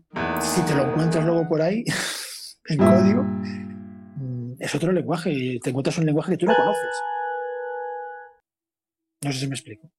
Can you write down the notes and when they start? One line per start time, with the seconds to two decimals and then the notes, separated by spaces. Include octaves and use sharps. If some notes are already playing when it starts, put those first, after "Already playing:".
0.16 E2 D#3 A3 A#3 G#4 D#5 F#5
2.79 G2 A#2 E5
6.47 A#4 B4 G#5 A5 F#6 G#6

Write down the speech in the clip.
si te lo encuentras luego por ahí, en código, mm, es otro lenguaje. Te encuentras un lenguaje que tú no conoces. No sé si me explico.